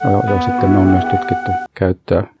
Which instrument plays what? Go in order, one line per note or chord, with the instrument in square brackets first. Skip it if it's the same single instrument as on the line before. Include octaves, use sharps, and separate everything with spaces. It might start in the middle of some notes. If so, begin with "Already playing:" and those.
Already playing: [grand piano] A3 [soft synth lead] F#5
[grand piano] B3
B3
F#4
E4
G4
G4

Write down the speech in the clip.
Ja, sitten me on myös tutkittu käyttöä